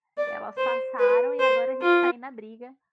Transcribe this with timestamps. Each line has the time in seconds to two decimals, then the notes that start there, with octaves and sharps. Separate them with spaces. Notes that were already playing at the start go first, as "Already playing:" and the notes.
0.17 D5
0.58 C5
0.99 B4
1.40 C5
1.81 F4